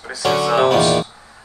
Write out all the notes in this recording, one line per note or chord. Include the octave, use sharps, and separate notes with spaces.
D3 F#3 C#4
C3
E2 A#2 D#3 B3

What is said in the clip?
precisamos